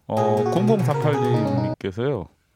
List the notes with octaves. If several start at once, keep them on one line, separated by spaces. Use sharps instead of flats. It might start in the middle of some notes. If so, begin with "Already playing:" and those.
A#2 G#4
A#2
F#4
B2
C#3
B2
C#3 A#4
B2
C#3 G#4
B2
C#3 D#4
B2 C#4
D#4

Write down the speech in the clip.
어, 0048님께서요.